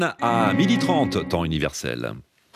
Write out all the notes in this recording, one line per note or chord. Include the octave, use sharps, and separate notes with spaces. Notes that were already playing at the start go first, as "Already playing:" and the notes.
B2 F#3 C4 C#4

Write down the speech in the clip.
à 12h30, temps universel.